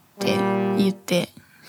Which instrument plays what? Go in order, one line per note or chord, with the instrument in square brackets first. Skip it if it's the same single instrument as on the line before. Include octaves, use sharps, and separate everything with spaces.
[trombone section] A#2 G3